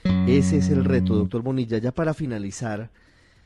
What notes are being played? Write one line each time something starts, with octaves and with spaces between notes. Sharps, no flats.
F#2 F#3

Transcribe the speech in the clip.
ese es el reto, doctor Bonilla. Ya para finalizar,